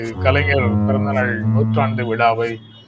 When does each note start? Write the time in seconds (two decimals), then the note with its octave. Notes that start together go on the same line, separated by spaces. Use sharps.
0.15 F#2
0.57 G#2
1.41 A2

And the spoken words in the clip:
கலைஞர் பிறந்தநாள் நூற்றாண்டு விழாவை